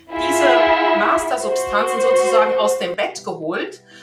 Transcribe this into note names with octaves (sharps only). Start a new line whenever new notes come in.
E4 F4 G#4 E5 F#5
F#4 C5